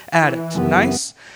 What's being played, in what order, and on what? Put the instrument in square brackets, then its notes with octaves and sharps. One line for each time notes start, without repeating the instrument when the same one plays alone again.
[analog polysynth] E3
[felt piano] F#2 [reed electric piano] C#3 G4 A#4 [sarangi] B3